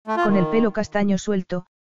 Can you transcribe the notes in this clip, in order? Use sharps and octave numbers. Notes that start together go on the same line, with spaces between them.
A3
F4
D#3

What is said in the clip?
con el pelo castaño suelto,